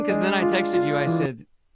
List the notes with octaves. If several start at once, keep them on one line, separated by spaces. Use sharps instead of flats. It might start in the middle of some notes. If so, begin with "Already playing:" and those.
Already playing: D4
G#3
F4
F4
E3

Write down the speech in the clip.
Because then I texted you. I said,